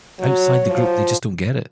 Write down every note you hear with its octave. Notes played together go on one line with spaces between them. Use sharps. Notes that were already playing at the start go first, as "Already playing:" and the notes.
F#3
F3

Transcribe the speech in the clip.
outside the group they just don't get it.